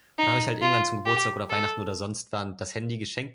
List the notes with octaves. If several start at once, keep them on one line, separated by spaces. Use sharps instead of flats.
D#4
F4
G4
A4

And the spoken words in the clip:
dann habe ich halt irgendwann zum Geburtstag oder Weihnachten oder sonst wann das Handy geschenkt